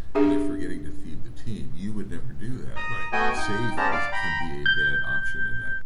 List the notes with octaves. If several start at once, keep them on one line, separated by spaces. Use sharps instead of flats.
D4 G4 G#4 E5
A#5 D#6
A3 B3 F#4 D#5 G5 G#5
D#4 G5
G#3 B3 C#4 G4 A5 A#5
D5 F5 D6
G5 A#5 B5
G6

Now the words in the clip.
and they're forgetting to feed the team. You would never do that. Right. Safe is can be a bad option in that.